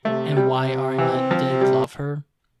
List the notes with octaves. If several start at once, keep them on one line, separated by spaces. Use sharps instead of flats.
C3 A3
G3
C3
E3 C4
F3
C3
G3